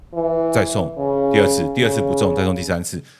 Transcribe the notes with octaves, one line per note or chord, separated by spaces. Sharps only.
E3
C#3
C#3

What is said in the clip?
再送第二次，第二次不中，再送第三次，